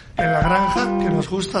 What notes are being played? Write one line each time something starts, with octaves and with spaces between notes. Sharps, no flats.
F5 G6
G5 B5
G3 F4